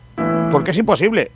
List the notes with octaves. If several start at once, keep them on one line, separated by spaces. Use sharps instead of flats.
A2 E3 B3 E4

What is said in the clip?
Porque es imposible.